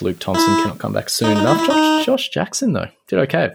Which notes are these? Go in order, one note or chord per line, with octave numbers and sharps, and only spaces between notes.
E4
D#4
D#4
E4
E4
D#4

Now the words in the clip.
Luke Thompson cannot come back soon enough. Josh, Josh Jackson, though, did okay.